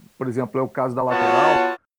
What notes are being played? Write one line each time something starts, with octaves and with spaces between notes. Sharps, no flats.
B3 F4 F#4 C#5 A5